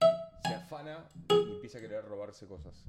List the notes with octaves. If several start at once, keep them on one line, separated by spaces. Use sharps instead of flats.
E5
G#5
G#4